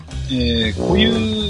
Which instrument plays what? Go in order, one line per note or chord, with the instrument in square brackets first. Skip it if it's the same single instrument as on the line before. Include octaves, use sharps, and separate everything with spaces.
[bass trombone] B1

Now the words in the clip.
えー、固有、